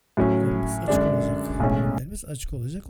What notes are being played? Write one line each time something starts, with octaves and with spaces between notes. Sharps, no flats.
A2 F#3 C#4
F#2 D3 G#3 D4
B1 A2 G#3 C#4